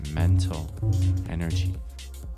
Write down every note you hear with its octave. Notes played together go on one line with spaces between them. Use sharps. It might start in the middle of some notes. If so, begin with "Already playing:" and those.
F#2
A2
F#2
F#2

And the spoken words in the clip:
mental energy,